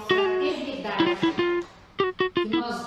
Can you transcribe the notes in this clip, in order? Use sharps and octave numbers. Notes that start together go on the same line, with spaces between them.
F#4
G4
F#4
E4
F4
E4
F4
G4
F#4
F#4
F4
E4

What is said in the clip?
fraternidade que nós